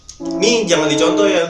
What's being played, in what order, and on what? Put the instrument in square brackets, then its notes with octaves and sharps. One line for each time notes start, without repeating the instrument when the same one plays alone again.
[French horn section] F3 C#4 E4
D#4 A4